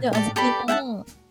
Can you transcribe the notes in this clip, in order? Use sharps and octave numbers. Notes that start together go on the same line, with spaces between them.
G4 A4 D5
G4 A4 D5 B5
E5 F#5 G5 A5